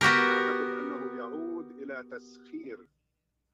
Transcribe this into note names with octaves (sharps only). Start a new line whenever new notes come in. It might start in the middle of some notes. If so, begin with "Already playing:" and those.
B3 F#4 G4 A#4